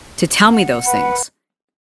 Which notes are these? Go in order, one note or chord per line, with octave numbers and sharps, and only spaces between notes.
F#5
B4